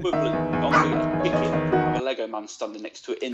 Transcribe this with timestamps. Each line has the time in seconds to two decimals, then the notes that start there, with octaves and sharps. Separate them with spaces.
0.13 D#3 E5
0.33 E2
0.53 E2
0.73 D#3
0.92 D#3 E5
1.13 E2
1.20 C#5
1.32 E2 D#5
1.53 D#3
1.72 D#3 F#4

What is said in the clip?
Equivalent. I'm gonna get a chicken and have a Lego man standing next to it in